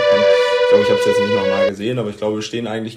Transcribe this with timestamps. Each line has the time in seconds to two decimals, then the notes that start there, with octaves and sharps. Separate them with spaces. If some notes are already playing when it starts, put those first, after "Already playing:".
Already playing: B4 D5
1.35 C#5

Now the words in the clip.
Ich meine, ich glaube, ich habe es jetzt nicht nochmal gesehen, aber ich glaube, wir stehen eigentlich